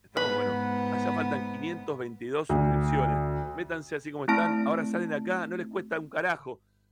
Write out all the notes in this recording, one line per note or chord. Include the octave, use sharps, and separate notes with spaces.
G#2 B3 B4
D2
A3 C4 E4 A5 D7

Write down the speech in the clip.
Estamos, bueno, allá faltan 522 suscripciones. Métanse así como están. Ahora salen de acá, no les cuesta un carajo.